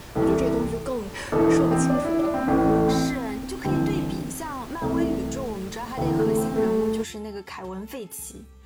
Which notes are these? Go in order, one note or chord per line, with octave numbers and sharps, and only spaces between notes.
C2 C3 E3 A4
E1 E2 E3 A4
C4
D4
E4
D4
C4
A1 A2 E3 C4
A3
C4
G1 G2 E3 C4
C2 C3 E3 A3
D2 C3 E3 C4
A3
C4
A3